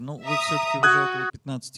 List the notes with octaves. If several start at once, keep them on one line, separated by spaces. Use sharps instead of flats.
E5 A#5 D#6
F#4 D#6 F#6 G#6